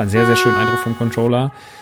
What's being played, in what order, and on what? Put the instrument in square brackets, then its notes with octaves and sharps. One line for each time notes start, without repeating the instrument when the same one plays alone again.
[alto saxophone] F#4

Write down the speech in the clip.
einen sehr, sehr schönen Eindruck vom Controller.